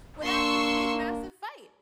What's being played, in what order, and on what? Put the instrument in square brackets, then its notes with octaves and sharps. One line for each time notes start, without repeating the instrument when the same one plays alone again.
[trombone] A#3 [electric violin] D4 [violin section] C6 C#6 E6